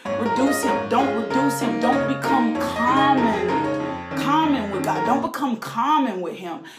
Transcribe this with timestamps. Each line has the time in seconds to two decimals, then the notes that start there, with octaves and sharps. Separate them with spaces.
0.05 G#2 C#5
0.26 A#4
0.37 G#3 C#4 F4
0.47 D#5
0.63 A#4
0.67 G#2 C#5
0.99 G#3 C#4 F4 G#4
1.30 C#3 A#4
1.61 A#3 D#4
1.83 D#5
1.92 C#3 C#5
2.24 A#3 D#4 A#4
2.55 F2 C#5
2.76 D#5
2.87 C#3 G#3 D#4
2.97 D#5
3.17 F2 A#4
3.33 G#4
3.48 C#3 G#3 D#4 A#4
3.64 C#5
3.80 F2
4.11 D#3 C#4
4.43 F2
4.73 D#3 C#4
4.96 A#4
5.05 A#2 C#5